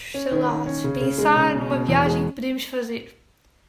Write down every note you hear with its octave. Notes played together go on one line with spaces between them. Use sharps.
C#4
D#3
D#3
C#4
C#3
C#3
G#3
C#3
B2
B2
E2
G#3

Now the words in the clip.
sei lá, pensar numa viagem que podemos fazer.